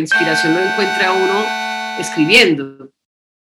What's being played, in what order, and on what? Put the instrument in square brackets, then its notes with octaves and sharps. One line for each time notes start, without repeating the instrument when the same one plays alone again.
[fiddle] A3 F#5 [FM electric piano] G6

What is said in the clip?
inspiración lo encuentra uno escribiendo.